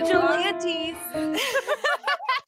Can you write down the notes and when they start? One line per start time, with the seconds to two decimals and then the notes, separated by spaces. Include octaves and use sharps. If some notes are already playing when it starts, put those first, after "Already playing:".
Already playing: E4
0.13 F4
1.14 D#4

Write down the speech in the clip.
Vigilantes.